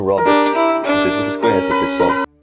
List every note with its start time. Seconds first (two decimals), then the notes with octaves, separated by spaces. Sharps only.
0.18 A#4
0.26 D4 G4
0.55 E4
0.85 D4
1.42 C#4 A#4
1.71 B4
2.00 A#4
2.09 B4